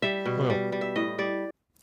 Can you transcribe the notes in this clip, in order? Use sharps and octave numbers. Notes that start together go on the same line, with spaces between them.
G3 E5
B2
G3
G3
E5
A2 D#5
G3 D5